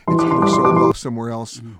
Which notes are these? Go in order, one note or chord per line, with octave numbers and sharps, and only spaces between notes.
E3 C6
D6
C6
G3 D6
C6
D6
E3
C6